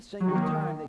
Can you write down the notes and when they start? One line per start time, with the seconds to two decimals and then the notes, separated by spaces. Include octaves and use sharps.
0.20 F#3
0.28 D#3
0.35 A#3
0.42 D#3